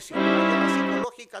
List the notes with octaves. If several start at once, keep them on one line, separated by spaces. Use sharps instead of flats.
G3 C#4 D#4 E4 C5 E5